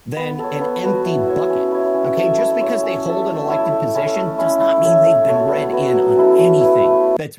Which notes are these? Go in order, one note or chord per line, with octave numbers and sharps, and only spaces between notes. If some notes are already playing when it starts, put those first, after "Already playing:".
B3
A4 C#5
B3
F#4 B4
E4
C#5 E5
C#4
E4 C#5
C#4
A4 E5
E4
C#5 E5
C#4
A4 E5
A3
E4 C#5 E5
A3
C#4 E4 A4
A3
C#4 E4
E4
A4 C#5 E5
A3
F#4 A4 C#5
B3
F#4 B4 E5
F#3
C#4 E4 A4
C#4
E4 B4
A3